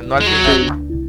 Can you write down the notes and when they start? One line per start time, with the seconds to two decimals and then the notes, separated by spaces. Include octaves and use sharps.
0.21 G#3
0.27 F#3